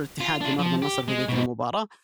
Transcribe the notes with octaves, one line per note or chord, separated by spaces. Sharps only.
F4
D4 F4
F3
G4
G#3
G#2 B2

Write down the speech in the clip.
الاتحاد لمرمى النصر في ذيك المباراة.